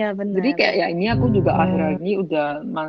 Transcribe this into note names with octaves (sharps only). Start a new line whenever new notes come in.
G#1 C3
F#3